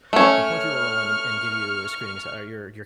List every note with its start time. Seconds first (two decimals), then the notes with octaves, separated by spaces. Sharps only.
0.13 A3 C#4 C#6 F6